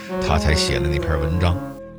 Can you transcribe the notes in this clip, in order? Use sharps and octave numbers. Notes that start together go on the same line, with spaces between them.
F#3
G#3
F#3
F3
E3
D3
C#3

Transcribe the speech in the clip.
他才写了那篇文章，